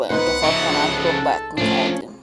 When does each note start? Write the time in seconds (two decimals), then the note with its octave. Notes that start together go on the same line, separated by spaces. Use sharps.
0.10 B3 D#4 B4 C5 F#5
0.44 C#3 F3 D#4 E5
0.96 A4
1.58 F3 A3 C#4 D4 F4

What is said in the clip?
انتخاب کنم صحبت می‌کردیم.